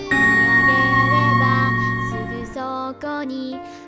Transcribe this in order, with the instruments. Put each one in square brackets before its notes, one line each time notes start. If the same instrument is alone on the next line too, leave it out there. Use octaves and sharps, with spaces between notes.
[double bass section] A#2 [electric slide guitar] F#3 C#4 G#5 [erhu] C#6 [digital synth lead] A#6